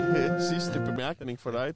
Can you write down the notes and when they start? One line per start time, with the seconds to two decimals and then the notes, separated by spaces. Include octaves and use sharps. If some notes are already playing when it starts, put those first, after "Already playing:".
Already playing: F3 F4
0.10 F3
0.30 F3
0.49 F3
0.68 A#2